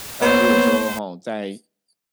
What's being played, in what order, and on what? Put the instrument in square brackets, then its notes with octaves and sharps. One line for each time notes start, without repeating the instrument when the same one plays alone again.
[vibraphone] A#3 [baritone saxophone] B3 [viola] C5 [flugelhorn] C#5